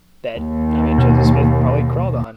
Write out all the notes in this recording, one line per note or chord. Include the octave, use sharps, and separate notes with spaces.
D#2
B2